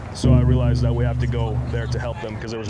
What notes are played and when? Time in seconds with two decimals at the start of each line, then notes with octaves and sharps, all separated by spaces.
0.24 D2 B2